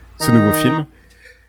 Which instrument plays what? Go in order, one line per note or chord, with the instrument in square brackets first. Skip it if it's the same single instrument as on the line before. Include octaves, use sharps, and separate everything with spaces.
[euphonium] D#3 [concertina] D#4 A#5